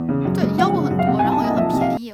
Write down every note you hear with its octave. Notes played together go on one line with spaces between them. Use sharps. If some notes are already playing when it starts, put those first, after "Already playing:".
Already playing: E2
C#3
F#2
G#3
F3 F#5
C#3
F#2
F5
C3 F#5
C2 G#5
A5
A#3 D#5
F3 E5
C3
F5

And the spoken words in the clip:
对，腰果很多，然后又很便宜。